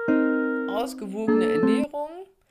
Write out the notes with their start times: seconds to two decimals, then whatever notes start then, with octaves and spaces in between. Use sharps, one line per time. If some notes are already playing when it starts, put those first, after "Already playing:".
Already playing: A#4
0.08 C4 D#4
1.28 A#3 D4 A4
1.55 D4
1.63 A3 C4